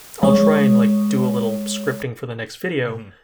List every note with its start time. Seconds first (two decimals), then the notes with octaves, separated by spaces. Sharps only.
0.23 G#3 C#5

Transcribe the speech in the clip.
I'll try and like do a little scripting for the next video Mhm.